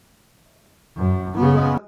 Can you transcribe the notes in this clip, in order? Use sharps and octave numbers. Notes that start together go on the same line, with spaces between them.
F#2
C#3 B3